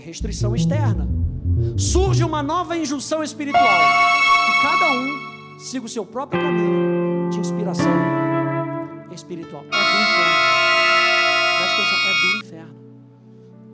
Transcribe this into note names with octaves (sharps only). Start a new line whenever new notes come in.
A1
A#2
E3
A2
B1
E2
F1
F2
A#2
G2
C#2
B2
F5 C#6 E6
F3 G4 C5
C#3 D4 E4
F4 E5 C#6 D#6 F6